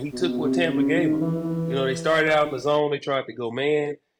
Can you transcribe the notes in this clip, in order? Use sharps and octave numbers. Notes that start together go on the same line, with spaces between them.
B2
C3
B2
C3
C#3
D#3
E3
E3